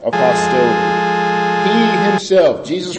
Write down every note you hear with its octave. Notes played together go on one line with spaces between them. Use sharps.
F3 G#3 G#4 A4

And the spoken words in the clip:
of hostility he himself, Jesus